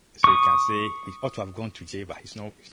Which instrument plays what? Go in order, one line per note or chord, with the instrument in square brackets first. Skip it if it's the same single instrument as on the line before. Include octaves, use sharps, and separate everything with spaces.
[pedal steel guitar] C#6 D#6